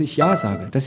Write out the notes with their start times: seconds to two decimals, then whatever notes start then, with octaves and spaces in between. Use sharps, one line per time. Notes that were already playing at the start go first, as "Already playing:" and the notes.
0.21 E5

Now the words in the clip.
ich Ja sage, dass